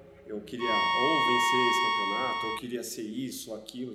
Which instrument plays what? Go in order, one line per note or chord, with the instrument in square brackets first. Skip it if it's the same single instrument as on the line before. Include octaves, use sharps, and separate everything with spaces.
[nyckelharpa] A#5 C#6